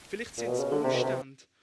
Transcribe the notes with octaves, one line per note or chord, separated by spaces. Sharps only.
A#2
B2
C#3
D3
C3
B2
C3